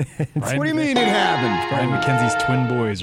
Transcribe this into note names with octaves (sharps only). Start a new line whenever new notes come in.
F4 F#4 G#4 F#5 G#5 A#5
D#4 A4 A#4 F5